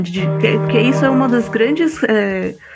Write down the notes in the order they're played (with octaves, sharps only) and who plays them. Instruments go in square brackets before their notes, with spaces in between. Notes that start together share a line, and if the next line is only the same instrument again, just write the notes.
[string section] D#3 G3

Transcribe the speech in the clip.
De, de- porque isso é uma das grandes é,